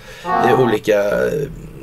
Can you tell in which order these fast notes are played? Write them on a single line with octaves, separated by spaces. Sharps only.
F3 F#4 A#3 C4 A3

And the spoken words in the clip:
eh, olika eh,